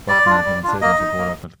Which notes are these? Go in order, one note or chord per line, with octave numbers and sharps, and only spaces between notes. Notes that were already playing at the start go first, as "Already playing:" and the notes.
G3 D5
D4 F4
G3
D4 F4
A#3 D#5
D#4
A#3